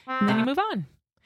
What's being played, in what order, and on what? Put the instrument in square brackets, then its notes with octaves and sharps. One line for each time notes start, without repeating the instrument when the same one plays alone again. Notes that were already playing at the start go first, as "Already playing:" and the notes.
[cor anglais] C4
[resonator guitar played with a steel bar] C3 [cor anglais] A3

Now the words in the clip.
and then you move on.